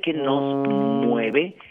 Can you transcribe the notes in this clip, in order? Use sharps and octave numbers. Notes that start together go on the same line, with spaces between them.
C#3